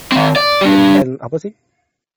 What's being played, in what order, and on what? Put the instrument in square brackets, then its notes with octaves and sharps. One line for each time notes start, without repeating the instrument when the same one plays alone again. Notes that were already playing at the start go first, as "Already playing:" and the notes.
[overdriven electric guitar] D#3 C4
D5
G3 D4